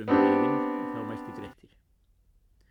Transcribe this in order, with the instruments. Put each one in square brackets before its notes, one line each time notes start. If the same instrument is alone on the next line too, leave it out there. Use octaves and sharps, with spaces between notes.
[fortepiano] B3 C4 D4 G4